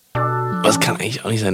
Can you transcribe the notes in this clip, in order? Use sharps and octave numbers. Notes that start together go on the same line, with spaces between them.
B2 D4 A4
C#4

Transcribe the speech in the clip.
Aber es kann eigentlich auch nicht sein.